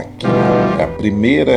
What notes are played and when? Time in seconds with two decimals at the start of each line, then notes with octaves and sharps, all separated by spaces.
0.24 D2 B2 E3 F3 G3